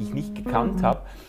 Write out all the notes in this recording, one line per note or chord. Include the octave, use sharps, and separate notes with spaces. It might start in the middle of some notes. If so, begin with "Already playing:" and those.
Already playing: G#3
B3
A#3
G#3
F#3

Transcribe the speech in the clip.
ich nicht gekannt habe.